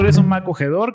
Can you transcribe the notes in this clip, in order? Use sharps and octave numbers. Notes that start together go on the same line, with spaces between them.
F#2
D3
F#3